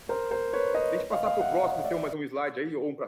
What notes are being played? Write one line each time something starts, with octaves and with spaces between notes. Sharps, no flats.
A#4 C5
A#4 C5
B4 C#5
C#5 D#5
D#5 F5
D#5 F5
E5 F#5
C#5 D#5
D5 E5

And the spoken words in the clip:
Né? Se a gente passar para o próximo, tem mais um slide aí, ou um para